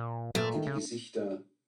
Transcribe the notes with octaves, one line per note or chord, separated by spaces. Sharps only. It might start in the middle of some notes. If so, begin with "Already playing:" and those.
Already playing: A#2
A#2 A3
D#3
C#3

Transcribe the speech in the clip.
in die Gesichter